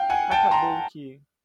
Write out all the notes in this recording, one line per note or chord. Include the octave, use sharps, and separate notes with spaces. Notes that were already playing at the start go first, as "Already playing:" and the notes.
Already playing: F5 G5
F#5 G#5
G5 A5
A#5 C6